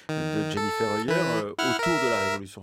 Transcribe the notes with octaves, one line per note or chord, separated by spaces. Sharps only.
D#3
A4
E3 B4
E4 F#5 F6
A#4 E5